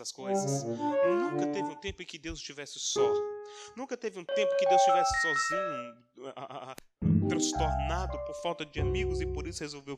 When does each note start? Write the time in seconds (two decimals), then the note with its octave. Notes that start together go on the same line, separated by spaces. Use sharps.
0.21 G3
0.40 C#3
0.58 A#2
0.78 D4
0.91 C#5
1.04 F4
1.28 D3
1.53 D4
2.96 G#4
4.29 C#5
4.52 C#5
4.66 G5
4.89 E6
5.14 A#6
5.36 E6
5.52 D5
7.02 G2 A#2 D3 E3 G#3 A3
7.22 B3 D#4 G4
7.53 C2 E5 F5 G5 G#5
8.09 D5 C6
8.77 C2 F#2 F#4 C5